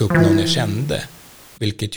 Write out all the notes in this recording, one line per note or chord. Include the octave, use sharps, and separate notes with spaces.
E3 F3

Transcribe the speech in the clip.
upp någon jag kände, vilket